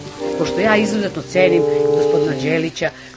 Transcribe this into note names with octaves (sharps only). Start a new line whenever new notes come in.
C4 D4 G4 A#4
D3 G#4
C3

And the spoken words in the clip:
Pošto ja izuzetno cenim i gospodina Đelića,